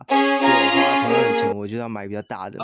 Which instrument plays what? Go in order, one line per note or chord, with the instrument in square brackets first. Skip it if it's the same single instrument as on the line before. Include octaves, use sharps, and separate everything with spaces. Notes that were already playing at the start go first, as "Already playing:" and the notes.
[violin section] C#4 G#4
C#4 F4 G#4 A#5
C#4 F4 G#4
A#3 C#4 G#4